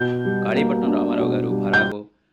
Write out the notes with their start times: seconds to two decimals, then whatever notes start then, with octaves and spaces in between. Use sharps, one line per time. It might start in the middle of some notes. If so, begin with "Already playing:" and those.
Already playing: B2 G6
0.25 G3
0.56 A#3
0.88 D4
1.19 B2
1.50 G3
1.73 G6